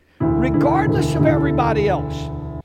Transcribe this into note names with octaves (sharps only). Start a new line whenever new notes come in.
E1 D2 D3 E4
E1 D2 D3 E4
E1 D2 D3
E1 D2 D3 E4
A4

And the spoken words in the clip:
regardless of everybody else.